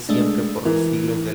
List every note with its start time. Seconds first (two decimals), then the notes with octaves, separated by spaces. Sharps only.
0.09 G#3 A3 D4
0.65 E3 A#4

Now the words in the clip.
siempre, por los siglos de